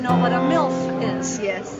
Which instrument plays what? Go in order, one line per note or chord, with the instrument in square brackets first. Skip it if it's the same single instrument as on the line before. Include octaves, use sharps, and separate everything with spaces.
[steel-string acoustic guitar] F3 C4 G4 C5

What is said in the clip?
know what a MILF is? Yes.